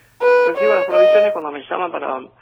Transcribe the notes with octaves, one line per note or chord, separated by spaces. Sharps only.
B4
C#5
D#5